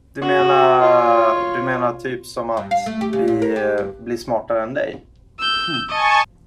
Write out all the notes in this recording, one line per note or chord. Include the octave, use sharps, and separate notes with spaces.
F#4
F4 C#5
G2
F5
A3
G4
C#3
A#2
A#4
G4
G2
E6 G6
D#5 G#5 A5 C#6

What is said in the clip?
Du menar, du menar typ som att vi eh, blir smartare än dig? Hmm.